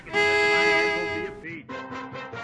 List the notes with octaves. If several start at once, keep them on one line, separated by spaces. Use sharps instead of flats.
E4 G#4